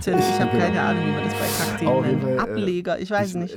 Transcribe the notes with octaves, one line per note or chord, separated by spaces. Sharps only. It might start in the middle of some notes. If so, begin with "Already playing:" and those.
G#2 G#3 A#3 F#4